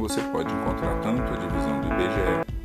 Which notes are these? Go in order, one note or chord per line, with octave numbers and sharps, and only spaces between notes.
C#4
A2
E3
A2
C#4
A2
E3